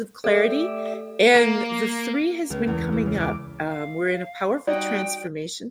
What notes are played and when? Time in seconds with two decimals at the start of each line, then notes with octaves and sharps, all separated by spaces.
0.24 A3 G4 A4 D5 E5
1.35 A#3
2.50 C#2
2.67 E2
2.92 E4
3.06 C#3
3.21 D6
3.68 F5
4.67 G3 D#4 F#4 D5 G5